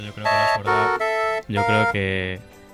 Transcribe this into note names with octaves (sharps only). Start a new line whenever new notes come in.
C#5 D#5 E5 A5
F#4 A4 A#4
A4 E5
A#4 F5